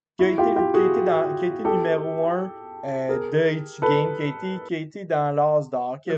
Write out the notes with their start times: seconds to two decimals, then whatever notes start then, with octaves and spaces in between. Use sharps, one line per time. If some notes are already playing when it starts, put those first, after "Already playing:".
0.19 E4 F#4
0.38 F4 G4
0.56 F4 G4
0.74 F#4 G#4
1.65 G4 A4
3.09 G#4 A#4
3.82 A4 B4